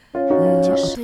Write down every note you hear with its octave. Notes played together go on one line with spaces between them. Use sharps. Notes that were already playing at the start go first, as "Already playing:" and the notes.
C#4 F4
D#4 F#4
F4